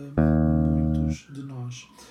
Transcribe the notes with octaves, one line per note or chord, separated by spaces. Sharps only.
D#2